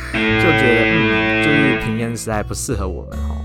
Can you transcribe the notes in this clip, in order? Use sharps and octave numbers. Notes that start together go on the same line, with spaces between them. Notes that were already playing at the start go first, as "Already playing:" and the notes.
A3 E4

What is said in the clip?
就觉得嗯，就是平原实在不适合我们哦。